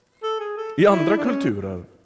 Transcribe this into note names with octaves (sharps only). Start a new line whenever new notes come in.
A4
G#4
A4
E4
D4
C#4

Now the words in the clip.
I andra kulturer